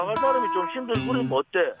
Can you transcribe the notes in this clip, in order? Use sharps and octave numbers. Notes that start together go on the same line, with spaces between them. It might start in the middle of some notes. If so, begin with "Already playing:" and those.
E4
C3